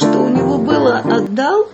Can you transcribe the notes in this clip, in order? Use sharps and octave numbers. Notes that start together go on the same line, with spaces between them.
D3 A3 D4 F4
F2 C3 D#3
A2 A3 D4 F4
D3 G3 A#3 F4